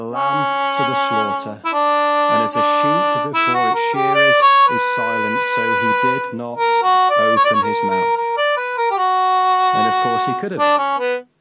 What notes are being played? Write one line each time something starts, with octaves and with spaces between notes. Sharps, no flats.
C#4
E4
D4
D4
E4
F#4
A#4
G4
D5
C#5
B4
A#4
F#4
D5
C#5
D5
C#5
A#4
A#4
A#4
D5
B4
A#4
G4
F#4
D4
C#4
B3